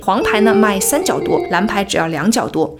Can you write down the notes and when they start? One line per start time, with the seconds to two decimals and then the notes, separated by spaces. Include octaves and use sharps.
0.21 A4
0.35 G4
0.51 G4
0.65 A4
0.81 A#4
1.02 F#4
1.21 F4
1.30 F#4
1.38 F4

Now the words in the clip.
黄牌呢卖三角多，蓝牌只要两角多。